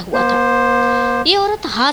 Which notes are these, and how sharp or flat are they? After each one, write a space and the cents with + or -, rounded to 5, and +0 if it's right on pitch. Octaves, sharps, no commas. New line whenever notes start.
A#3 +45 C5 +0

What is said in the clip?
हुआ था। ये औरत हाथ